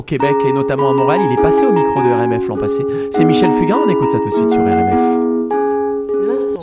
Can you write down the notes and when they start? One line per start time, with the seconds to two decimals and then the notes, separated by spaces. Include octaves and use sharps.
0.19 C#4 G#4 A#5
0.78 C#4 G#4 B5
0.98 A#5
1.17 G#5
1.37 C#4 E4 G#4 G#5
1.58 G#5
1.76 A#5
1.96 C#4 F#4 G#5
2.55 C#4 G#4
3.14 B3 D#4 G#4 F#5
3.44 A#5
3.74 C#4 E4 G#4 B5
4.02 A#5
4.32 A#3 E4 G#4
4.51 F#5
4.72 F#5
4.91 B3 E4 G#4
5.50 C#4 G#4 G#5
6.09 C#4 G#4